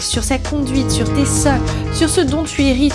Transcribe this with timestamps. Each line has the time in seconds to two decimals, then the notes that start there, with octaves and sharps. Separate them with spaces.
0.53 G#2 D#3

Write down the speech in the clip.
sur sa conduite, sur tes sols, sur ce dont tu hérites,